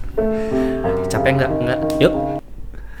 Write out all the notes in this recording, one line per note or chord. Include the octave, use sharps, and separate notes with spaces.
A3
C3
F#2
C#3
D#3
D#3
C#3